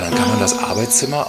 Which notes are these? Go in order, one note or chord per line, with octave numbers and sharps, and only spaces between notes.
A#3 B3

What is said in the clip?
dann kann man das Arbeitszimmer